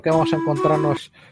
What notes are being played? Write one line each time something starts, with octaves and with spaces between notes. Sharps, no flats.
E4
F#4
E4